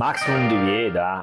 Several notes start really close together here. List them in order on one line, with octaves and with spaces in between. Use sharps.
G5 D#5 D5 A#4 F5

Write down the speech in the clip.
Максимум две, да.